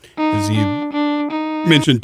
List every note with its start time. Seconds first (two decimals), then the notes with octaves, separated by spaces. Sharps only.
0.18 D#4
0.56 D4
0.94 D4
1.31 D#4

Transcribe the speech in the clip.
as you mentioned,